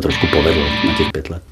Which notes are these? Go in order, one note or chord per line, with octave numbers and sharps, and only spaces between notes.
A2 G3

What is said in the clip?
trošku povedlo na těch pět let.